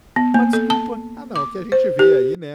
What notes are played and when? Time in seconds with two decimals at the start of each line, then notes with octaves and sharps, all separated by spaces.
0.16 B3
0.34 A#3
0.53 A4
0.70 A5
1.36 D6
1.72 C5
1.99 G4